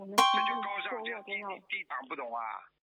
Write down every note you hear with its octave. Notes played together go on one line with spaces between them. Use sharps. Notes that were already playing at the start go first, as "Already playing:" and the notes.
G5 C6 C#6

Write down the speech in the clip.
这就高尚，这低低档，不懂啊？